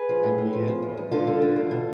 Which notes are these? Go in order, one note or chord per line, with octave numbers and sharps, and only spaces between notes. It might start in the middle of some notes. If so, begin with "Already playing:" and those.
Already playing: G#4 B4
F3
A2
A2
F3
F3
E2
E2
D3 F4 A4
D3
D3
E2
B2